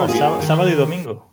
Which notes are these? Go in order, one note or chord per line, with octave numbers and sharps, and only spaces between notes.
A#3 F4 G#4
D#3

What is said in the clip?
No, el viernes. sábado y domingo,